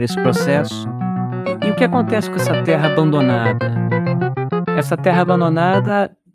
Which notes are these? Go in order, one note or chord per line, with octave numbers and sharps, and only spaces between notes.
F#3
G4
F3 G#4
A#4
F3 B4
A2
A2
B2
F#3
B2
F#3
A2 C#5
F3 D5
F3
A2
F#3
F#3
B2 C5
C#5
F#3 D5
F#3 C#5
F#3 D5
F#3
F#3
D5
A#2 C#5
A#2 B4
A#2 C5
F3
F3 B4
C3 C5
C3 F#4
C3 G4
F3 G#4
F3 A4
C#3
C#3
F3 A4
C#3 A#4
C#3
C#3
B2 B4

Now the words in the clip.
esse processo. E, e o que acontece com essa terra abandonada? Essa terra abandonada